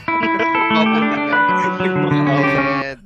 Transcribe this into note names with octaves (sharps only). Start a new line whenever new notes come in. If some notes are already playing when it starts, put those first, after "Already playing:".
E4
E4
E4
A4
A3
G4
D4
D4
B4
F#3
F#3
F#3
D3
D3
C#4
G4
C#4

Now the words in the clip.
Pabutin nyo. And